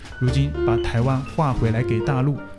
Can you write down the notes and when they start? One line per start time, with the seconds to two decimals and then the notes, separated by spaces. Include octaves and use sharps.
0.12 F#6
0.27 D5
0.54 F4
0.78 F#7
1.09 D#6
1.26 E7
1.51 G#2
1.78 F4
2.00 A#4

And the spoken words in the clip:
如今把台湾划回来给大陆。